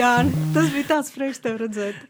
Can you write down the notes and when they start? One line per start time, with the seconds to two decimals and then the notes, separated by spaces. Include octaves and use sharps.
0.17 E3
0.23 F#2
0.28 F3
0.34 D#3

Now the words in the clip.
Jāni. Tas bija tāds prieks tev redzēt.